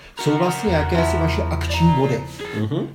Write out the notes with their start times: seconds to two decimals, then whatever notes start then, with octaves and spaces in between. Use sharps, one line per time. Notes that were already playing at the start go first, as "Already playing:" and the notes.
0.19 F#4 A#4
0.68 E2
0.95 F3 E4
1.70 D5 A#5
2.41 G#4 A5